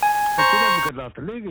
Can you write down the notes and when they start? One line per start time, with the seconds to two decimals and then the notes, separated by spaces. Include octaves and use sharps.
0.03 G#5
0.38 C5 A#5 C#6